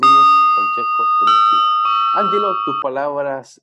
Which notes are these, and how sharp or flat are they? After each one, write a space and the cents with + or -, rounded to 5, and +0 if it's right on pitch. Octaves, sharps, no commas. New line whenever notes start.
D#6 -15
E6 +30
C#6 +30